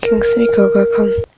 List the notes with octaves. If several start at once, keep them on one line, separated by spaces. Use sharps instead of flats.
A#4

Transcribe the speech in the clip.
gegen das Mikro gekommen.